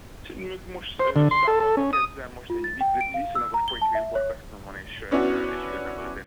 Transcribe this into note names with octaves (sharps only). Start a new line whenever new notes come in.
C5
D3
C6
A4
A4
C#4
D#6
F4
A6
G5
D7
F5
E6
A#5
G7
A5
E5
C#5
B3 C#4 D4 E4 F#4